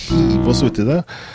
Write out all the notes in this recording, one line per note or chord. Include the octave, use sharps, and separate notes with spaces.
B1 E4